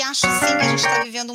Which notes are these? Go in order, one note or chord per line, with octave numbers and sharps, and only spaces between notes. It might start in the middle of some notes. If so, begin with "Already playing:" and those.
F#3 B3 C#5
D4 G4 F5
C#3 F3 A#3 C#5 G#5
A#4 C#5 D5 G5 A#5